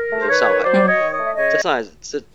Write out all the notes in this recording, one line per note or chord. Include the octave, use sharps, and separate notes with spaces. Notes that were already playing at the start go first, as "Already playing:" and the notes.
Already playing: A#4
A3
C5
D#3 B4 C#5
D#3
F#3 C5 D5
F#3
C#5 D#5
D#3
C#5 D#5
A3
E5
C#3 C#5 D#5